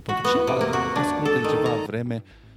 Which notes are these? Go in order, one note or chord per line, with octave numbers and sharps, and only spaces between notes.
F#4
B3
C3
A#3
F#4
D4
A4
D#3
A#5